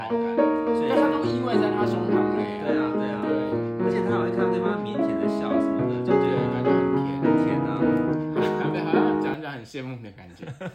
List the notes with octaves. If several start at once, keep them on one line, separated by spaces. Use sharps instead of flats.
A#3
D#4 A#4 C#5
A#3
D#4 A#4 C#5
A#2
G#3 D#4 F#4
A#2
G#3 D#4 F#4
G#3
D#4 A#4
G#3
D#4 A#4
A#2
F#3 A#3
A#2
F#3 A#3
G#3
C#4 E4
G#3
C#4 E4
B2
F#3 C#4 G#4
B2
F#3 C#4 G#4
C#3
E3 B3 D#4 A#4
C#3
E3 B3 D#4 A#4
D#3
G#3 D#4 F#4 A#4
D#3
G#3 D#4 F#4 A#4